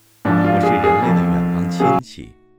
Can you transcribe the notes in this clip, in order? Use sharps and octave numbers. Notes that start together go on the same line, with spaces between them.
G#2 F3 D4
F4
G#4
G#4
F2 F3
C#3 F#3 G#4